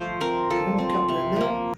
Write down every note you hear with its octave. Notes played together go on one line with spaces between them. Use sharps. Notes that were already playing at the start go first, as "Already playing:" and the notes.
Already playing: F3 A3 C5 F5
C4 A#4
F3 A4
C4
C3
F3 A#3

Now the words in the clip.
Tenemos que aprender